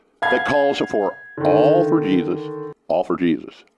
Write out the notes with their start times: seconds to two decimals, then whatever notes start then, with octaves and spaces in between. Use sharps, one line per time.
0.22 F5 F#5 B5 G#6 C7
1.37 D3 D#3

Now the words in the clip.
that calls for all for Jesus, all for Jesus.